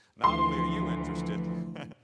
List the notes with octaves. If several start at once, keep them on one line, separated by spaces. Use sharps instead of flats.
D2 E3 F3 C6